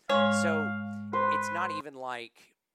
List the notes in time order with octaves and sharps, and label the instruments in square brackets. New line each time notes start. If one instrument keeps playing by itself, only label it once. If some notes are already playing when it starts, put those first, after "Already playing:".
[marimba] G#2 G#3 [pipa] C#5 [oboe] F5
[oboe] B4 [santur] C5